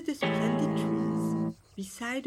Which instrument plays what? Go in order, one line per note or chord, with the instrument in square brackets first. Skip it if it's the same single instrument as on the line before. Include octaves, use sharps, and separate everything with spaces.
[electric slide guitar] A2 E3 G#3 G4 C#5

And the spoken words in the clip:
the splendid trees, beside